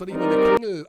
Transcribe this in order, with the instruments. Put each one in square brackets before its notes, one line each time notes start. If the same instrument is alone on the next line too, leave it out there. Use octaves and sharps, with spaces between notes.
[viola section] G3 C4 D#4 A#4 D5